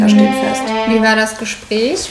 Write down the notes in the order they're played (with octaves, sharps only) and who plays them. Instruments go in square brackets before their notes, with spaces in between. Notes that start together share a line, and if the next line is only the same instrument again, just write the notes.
[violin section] C4
A3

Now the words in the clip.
da steht fest. Wie war das Gespräch?